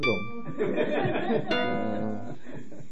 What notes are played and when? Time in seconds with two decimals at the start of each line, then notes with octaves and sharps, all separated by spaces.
0.03 D6
1.51 B3 F5